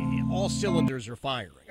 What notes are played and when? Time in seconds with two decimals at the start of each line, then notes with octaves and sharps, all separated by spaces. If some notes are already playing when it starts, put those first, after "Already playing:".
Already playing: D2 C3 E3 A3 C4
0.67 C3 E3 A3 C4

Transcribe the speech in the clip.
all cylinders are firing.